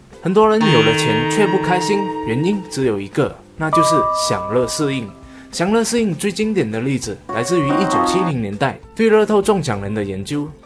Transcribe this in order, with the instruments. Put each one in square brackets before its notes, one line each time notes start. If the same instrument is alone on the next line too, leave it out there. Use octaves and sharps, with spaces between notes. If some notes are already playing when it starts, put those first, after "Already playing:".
[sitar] D#3 [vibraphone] A4 [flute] A#5
[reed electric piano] D#5 B5 D6
[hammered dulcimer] F#4 C#5
C4 D#4 F#4 C5
F3 C4 F#4 C#5